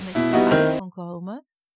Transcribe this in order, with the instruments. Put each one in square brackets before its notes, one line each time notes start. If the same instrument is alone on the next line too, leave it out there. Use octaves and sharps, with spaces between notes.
[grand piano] B2 [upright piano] E4
[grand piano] G3 B3 F#4 [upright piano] D#4
[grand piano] D#3 [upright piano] C4